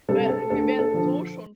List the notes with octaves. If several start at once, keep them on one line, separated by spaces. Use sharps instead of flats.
C3 G3 A4
A4
D2 A4
A4
D3 F3